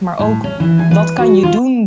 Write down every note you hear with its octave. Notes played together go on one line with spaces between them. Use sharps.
A2
C#4
E3
G#5
B4
F#4
F4